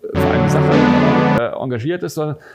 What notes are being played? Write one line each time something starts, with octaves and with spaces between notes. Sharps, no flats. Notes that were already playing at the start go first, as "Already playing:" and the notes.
F2 D3 F#3
F2 D3 G#3 B3 D4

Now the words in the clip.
für eine Sache äh, engagiert ist, sondern